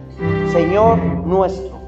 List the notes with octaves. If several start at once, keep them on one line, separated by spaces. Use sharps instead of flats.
G2 E3 G4
F2 C#3 E3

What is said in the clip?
Señor nuestro.